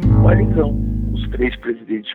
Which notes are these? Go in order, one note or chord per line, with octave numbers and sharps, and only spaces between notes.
G#1 A#2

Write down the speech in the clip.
em coalizão. Os três presidentes